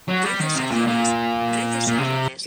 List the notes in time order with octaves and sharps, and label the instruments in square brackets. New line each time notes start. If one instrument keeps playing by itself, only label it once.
[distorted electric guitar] F#3
G3
D#3
C3
A#2
A#2
A#2
C3